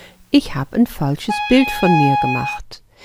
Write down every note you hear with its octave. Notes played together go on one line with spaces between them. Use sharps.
G#5